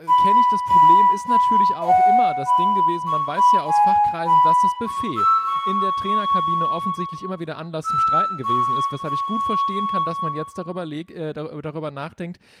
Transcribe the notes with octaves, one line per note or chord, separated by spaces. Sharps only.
B5
B5
B5
E5
F#5
B5
C#6
B5
G#5
B5
C#6
E6
C#6
E6
C#6
C#6